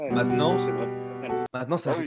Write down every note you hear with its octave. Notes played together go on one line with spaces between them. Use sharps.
B2 G3 F#4
F#4
G4
F#4 A4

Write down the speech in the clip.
Maintenant, Non, c'est vraiment pas mal. maintenant ça Ah joue oui.